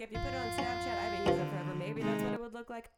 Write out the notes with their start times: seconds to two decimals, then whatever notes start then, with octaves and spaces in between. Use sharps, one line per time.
0.15 G#1 F2 F4
0.58 C#4
1.26 G2 D3 D#3 F3 C4
2.00 C3 G#3 D#4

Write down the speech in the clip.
If you put it on Snapchat, I haven't used that forever. Maybe that's what it would look like.